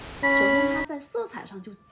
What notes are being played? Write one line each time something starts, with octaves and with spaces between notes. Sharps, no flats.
C#4 B5